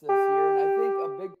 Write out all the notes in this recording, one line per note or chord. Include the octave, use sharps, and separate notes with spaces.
G4